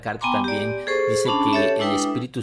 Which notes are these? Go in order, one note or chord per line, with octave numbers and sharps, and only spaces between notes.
B3 G5 G#5 A#5 C6 D6
G4 D5
G#4 A4 C5 C#6
C#4 D4 A5 B5
G4 A4 C#5 E5
G#3 D4 E4 B4 G5 D#6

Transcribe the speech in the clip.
carta también dice que el Espíritu